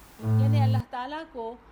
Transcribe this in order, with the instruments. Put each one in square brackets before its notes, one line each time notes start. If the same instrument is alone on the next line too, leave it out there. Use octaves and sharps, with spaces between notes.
[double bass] A2